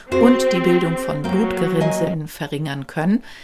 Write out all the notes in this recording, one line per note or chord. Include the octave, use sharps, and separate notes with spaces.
C4 F#4 G#4 C5
F#3 A#3 F5 G5
A#3 D#5 G#5